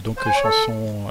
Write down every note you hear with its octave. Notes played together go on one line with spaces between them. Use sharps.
C5
G#5
C#5
A4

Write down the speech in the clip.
donc, chanson.